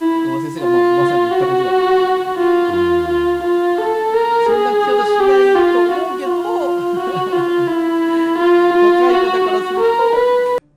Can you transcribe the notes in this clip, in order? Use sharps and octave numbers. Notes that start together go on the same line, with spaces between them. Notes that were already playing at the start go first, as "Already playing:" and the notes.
Already playing: E4
F4
F#4
F4
F4
F4
F4
A4
A#4
G#4
G4
F4
F#4
F4
F#4
F4
E4
F4
F4
F#4
F#4
A#4
B4